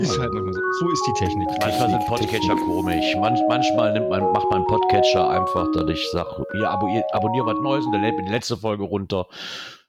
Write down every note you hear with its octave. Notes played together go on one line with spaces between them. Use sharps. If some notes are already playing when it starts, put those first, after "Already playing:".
Already playing: F#4
A#4 D#6
F#4
F#4 F#6
C#6
D#6
F#4
C#6
G#4 G#5
D#4
G#5
C#5 F#5
D#5
D#4 F#5
F#5
C#5 G#5
F#4
D#4 A#5
D#4
D#4 F#5
D#5
C#5
F#5
D#4 F#5
D#5
D#4 F#5
D#5
C#5 D#5
F#4
A#4 G#5
F#4 G#5
F#4 A#5
F#5
F#4
D#5
F#4 F#5
C#5 C#6
D#4 D#6
C#5
A#4
C#5
C#5 F#6
C#6
C#5 G#5
F#5
C#5 D#5
F#5
C#5
A#5
D#4 C#6
D#4 A#5
D#4 G#5
A#4